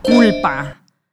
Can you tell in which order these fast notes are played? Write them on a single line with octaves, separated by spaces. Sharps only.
C5 D4 D#5 E5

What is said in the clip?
culpa,